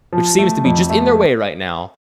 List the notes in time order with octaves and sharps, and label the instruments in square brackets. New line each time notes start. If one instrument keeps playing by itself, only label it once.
[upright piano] F3
A3
F2
A3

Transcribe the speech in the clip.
which seems to be just in their way right now